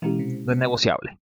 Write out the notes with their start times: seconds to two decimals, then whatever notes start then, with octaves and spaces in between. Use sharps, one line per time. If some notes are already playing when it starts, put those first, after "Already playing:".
0.02 B2 E3 G#3 C#4 E4 G4
0.19 C3
0.52 C3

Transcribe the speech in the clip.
No es negociable.